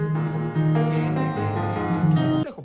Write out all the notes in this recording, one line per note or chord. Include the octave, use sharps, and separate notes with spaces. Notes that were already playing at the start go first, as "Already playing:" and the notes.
Already playing: D#3 G#3
A#2
A#2
D#3 D#4
A#3
G#2
C4
G#2 G#3
F3
F2 G#2
F3
G#2
D#3
C3 D#4